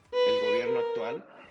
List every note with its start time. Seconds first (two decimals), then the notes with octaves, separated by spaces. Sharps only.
0.14 B4
0.64 A#4